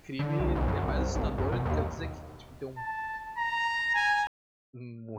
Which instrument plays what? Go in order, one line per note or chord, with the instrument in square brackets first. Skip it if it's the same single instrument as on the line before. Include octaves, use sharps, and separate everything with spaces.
[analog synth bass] D3
C2
B1
F#2
C2
G#1
F#2
B2
D#2
[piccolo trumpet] A5
A#5
G#5